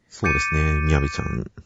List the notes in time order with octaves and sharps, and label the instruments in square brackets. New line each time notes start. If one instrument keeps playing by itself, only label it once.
[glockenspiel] D6 G6 A6 C#7 D#7